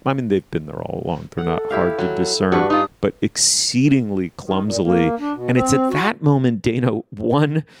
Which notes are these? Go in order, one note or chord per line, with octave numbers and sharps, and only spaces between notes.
A4 F#5
E4 G4 F5
F#3
G2 D4 F#4 B4
D#4 F4 D#6
D#3
A#2
A#3
D4
B2
C4
F#4